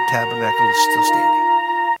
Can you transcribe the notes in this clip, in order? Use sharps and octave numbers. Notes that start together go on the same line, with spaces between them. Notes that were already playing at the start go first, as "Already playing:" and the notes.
Already playing: F#4 A#5
A#4
A#4
D#4
F4 A#5
F4
F4